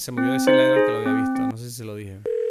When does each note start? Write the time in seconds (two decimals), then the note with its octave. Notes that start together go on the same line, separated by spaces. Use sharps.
0.18 C4
0.47 D#4 C5
0.76 G#4
1.06 C4
1.35 C4